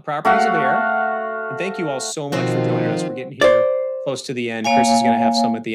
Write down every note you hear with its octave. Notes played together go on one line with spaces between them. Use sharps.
A3 F#4 F5 F#5
B2 D#3 F3 C4 F#4
C5 D5
A#3 C#5 F5 G#5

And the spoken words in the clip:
properties of air. And thank you all so much for joining us. We're getting here close to the end. Chris is going to have some at the